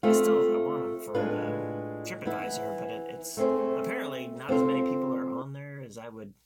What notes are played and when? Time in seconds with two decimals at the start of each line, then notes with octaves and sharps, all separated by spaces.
0.03 A3 C4 F4 A4
1.14 A2 G#3 D4 F4 B4
2.25 E3 B3 E4
3.37 A3 C4 G#4 C5
4.49 C4 F4 A4 C5